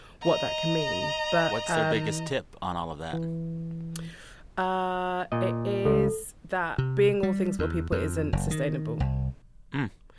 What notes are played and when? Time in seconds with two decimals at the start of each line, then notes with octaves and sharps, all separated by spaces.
0.22 D#5 A#5
3.13 E3
5.32 A#2 D#5
5.85 C#2 A4
6.78 C3
7.23 G3
7.59 E2
7.92 F2
8.33 F#1
8.51 D#3
9.00 C2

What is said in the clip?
what that can mean. But What's their biggest um, tip on all of that? Uh, it is that being all things for people isn't sustainable. Mm.